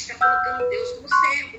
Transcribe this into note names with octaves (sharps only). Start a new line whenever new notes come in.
F#5 E6 F6 G6
B4
C6 C#6 F#6